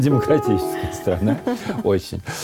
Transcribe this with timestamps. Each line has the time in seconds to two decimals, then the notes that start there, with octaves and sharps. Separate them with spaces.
0.11 G#4
0.28 G#4
0.45 F#4
0.61 E4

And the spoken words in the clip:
демократическая страна, очень.